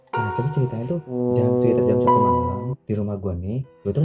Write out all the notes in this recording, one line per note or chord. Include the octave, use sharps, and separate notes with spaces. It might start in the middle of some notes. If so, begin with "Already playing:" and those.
F#4 A#4 A#5
B2
B5